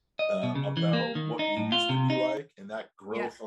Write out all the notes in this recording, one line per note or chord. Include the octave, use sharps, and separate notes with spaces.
D#5
B2
C#3
E3
A#3
D#3
D#4
A2
F4
C3
D#4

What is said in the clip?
um, about what you used to be like and that growth yeah.